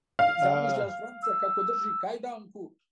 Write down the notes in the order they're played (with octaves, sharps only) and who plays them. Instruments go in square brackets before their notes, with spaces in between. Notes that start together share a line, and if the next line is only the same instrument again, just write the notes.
[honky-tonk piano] F5
[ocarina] E6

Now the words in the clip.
zamišljaš Franca kako drži kajdanku